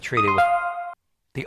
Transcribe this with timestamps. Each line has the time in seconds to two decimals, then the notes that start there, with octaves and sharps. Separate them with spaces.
0.17 D#6
0.28 C6
0.38 F5